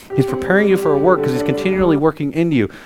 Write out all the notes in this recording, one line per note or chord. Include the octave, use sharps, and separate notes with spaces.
G4
C4
G3
G3
G4
D3
D3
D4
G3
G3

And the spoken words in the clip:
He's preparing you for a work because he's continually working in you.